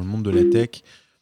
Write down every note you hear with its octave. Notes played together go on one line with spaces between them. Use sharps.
G3 C#4 F4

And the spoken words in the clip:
le monde de la tech,